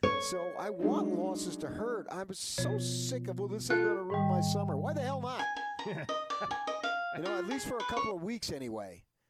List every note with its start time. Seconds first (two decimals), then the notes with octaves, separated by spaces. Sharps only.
0.03 C#5
0.79 F#3 G#3 D4 D#4
2.58 B2 F3 C#5
3.70 F4 A4 F#6
4.10 G#2 D#3 G3
5.39 G#5
5.56 G#5
5.79 A#5
6.09 D#5
6.30 D5
6.51 G#5
6.67 D#5
6.83 F5
7.25 F4
7.51 G#4
7.80 B4
7.97 C#5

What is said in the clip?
So I want losses to hurt. I'm so sick of well, this ain't going to ruin my summer. Why the hell not? you know, at least for a couple of weeks anyway.